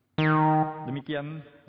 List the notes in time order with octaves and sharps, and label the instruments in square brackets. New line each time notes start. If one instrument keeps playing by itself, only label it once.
[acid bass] D#3